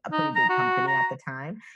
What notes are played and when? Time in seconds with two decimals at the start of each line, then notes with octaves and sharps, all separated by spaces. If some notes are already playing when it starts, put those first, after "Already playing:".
0.12 D#4
0.36 A#5
0.49 F#4
0.87 A#5